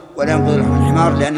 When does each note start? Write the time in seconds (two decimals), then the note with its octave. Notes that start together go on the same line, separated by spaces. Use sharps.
0.20 F#2 C#3 G#3 B3
0.64 F2 C#3 A#3 C#4